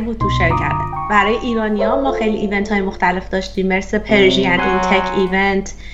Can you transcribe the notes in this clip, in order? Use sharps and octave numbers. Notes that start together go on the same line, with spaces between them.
C2 B2 D#4 C6
F#2 D3 F4 A#5 D6 D#6
G5 C#6
A#4 C5 C#5 E5
F4 A4
C3 F#3
F#3 F#5 G#5 C6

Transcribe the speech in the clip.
بود تو شرکت برای ایرانیا ما خیلی event های مختلف داشتیم. مثل Persian in Tech event